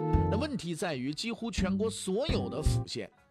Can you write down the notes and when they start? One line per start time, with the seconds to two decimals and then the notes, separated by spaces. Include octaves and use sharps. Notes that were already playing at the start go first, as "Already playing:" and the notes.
Already playing: D#3 A#3 F4 A4
0.13 F2
1.58 G2
2.29 G2 F3 C4 G4
2.66 A#2